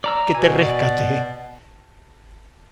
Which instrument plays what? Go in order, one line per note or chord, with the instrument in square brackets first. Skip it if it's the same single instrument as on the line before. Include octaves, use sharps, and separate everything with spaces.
[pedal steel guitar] D5 A#5 E6
[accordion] B2 [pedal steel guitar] G#5
[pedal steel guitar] D5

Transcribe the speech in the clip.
que te rescaté?